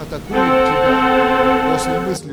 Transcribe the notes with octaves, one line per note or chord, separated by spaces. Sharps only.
C4 A4 F#5